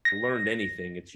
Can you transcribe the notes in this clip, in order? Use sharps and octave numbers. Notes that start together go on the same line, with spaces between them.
A#6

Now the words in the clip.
learned anything, it's